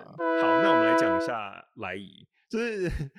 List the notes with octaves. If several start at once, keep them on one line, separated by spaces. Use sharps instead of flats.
E4 B4